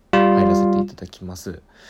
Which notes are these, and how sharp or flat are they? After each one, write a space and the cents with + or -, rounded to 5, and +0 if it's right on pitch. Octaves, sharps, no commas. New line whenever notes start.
G3 +0 F4 +0